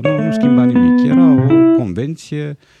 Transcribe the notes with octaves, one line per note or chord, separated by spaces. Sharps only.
C#5
A3
B3
B3
C4
C3
E4